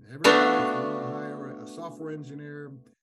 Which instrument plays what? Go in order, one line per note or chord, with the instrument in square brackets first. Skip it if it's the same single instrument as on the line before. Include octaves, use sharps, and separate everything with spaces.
[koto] A3 B3 D4 F#4 F5